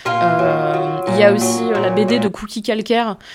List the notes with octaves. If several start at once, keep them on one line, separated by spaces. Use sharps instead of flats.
A#2 F4 F5
F#3
F#3
A#2
F#3
A#2
A#2